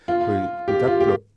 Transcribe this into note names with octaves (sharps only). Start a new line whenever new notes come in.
F4
G4
F4
G4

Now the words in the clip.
või kui täpne